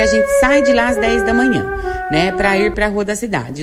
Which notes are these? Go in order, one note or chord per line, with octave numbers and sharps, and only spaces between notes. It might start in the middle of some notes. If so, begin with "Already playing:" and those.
Already playing: C#5
D5
C#5
G#4
G4
F#4
F4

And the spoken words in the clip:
a gente sai de lá às 10 da manhã né, para ir para a Rua da Cidade.